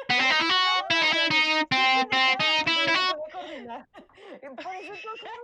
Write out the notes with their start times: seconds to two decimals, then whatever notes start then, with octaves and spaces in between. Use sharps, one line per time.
0.10 B3
0.20 C4
0.31 D#4
0.40 E4
0.50 F#4
0.91 E4
1.02 D#4
1.13 E4
1.31 D#4
1.72 C4
2.13 C4
2.40 D#4
2.67 E4
2.88 E4
2.94 F#4